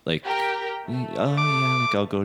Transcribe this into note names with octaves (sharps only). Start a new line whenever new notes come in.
G4 A#4 G5
A3
D6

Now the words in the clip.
like oh yeah like i'll go